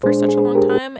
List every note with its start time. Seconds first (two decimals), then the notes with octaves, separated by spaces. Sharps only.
0.03 A#2 G#3 D4 G#4 C5
0.29 G#4
0.55 G4 A#4